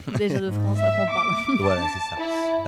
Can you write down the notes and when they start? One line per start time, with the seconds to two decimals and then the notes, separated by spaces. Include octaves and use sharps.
0.47 G#2
0.78 E5
1.11 D6
1.64 A5
2.19 E4